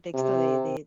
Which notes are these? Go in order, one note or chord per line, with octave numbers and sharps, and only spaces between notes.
C3